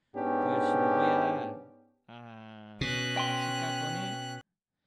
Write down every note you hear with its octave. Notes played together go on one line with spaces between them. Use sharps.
G#2 B3 C#4 D4 G4
B2 C#4 F#6
G5 C6